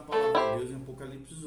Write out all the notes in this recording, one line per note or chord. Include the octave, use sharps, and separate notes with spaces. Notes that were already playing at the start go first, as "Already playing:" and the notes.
A3 A4
E4 G4 C5